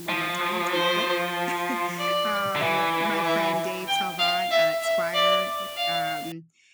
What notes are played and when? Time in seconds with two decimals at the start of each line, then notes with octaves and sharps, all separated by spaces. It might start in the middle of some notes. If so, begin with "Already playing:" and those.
0.09 F3
0.73 C5
1.99 D5
2.56 D3
2.62 E3
3.25 E5
3.87 G5
4.19 F5
4.51 E5
4.83 E5
5.14 D5
5.77 F5